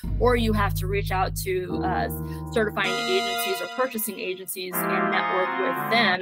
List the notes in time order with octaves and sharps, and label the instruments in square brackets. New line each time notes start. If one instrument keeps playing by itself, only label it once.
[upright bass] G1 D#3
[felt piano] D#2 E3
[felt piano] A#3 [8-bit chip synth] F5 B5 D#6
[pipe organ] F3 G#3 A#3 E4 F4 G4
G#5 A#5 C6 C#6 D#6 A6
C4 F4 F#4
D3 G#3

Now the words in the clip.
or you have to reach out to uh, certifying agencies or purchasing agencies and network with them